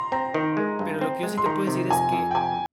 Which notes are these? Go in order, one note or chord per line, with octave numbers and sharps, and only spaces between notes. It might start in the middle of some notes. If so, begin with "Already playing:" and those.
Already playing: A#5 C6
C4 A#5
D#3
G#3
G2
C4
G#3
C6
D#3 A#5
C3
F2 G#5
F2
G5
C3 G#5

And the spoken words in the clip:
Pero lo que yo sí te puedo decir es que